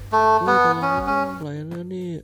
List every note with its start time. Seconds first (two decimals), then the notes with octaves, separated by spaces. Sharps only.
0.12 A3
0.47 B3
0.82 C#4
1.07 C#4